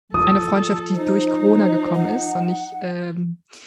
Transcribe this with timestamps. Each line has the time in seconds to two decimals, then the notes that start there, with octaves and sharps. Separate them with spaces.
0.14 F3 A4 D#6
0.95 D#4 C5
1.94 F#5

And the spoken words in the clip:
Eine mhm. Freundschaft, die durch Corona gekommen ist und nicht ähm,